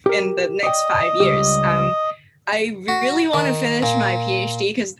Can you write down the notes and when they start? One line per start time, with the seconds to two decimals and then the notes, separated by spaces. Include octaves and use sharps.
0.06 G4 A#4
0.63 D5 D#5 G5
1.20 C#2 G3 G4
2.88 F#4
3.34 D#3
3.83 A#2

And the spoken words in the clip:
in the next five years. Um, I really want to finish my PhD because